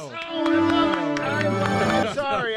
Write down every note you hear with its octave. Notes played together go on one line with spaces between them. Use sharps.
D4 E4
A2 G3 E6 C#7
E2 A3 D5 G5 A6 C#7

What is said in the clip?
Oh, I love I'm sorry.